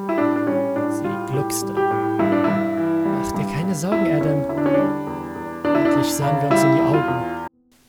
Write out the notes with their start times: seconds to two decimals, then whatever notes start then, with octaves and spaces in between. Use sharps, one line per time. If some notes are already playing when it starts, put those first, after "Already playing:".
Already playing: G3
0.09 E4
0.18 A2 D4
0.36 D4
0.47 G3 C#4
0.76 A2 D4
1.04 G3 F4
1.33 A2 G4
1.62 G3
1.77 G4
1.91 A2
2.19 G2 E4
2.32 D4
2.44 G2 E4
2.77 E3
3.05 G3
3.34 G2
3.63 G2
3.92 E2 E4
4.21 E2 C#4
4.49 D3 E4
4.58 D4
4.66 C#4
4.74 G3 D4
5.07 E2
5.35 E2
5.64 E2 D4
5.75 E4
5.85 D4
5.93 E2
6.22 C#3
6.50 G3 E4
6.79 E2
6.94 F4
7.08 E2